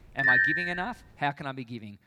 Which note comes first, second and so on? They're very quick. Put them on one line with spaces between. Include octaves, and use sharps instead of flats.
A6 A#6 G6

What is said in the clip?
Am I giving enough? How can I be giving?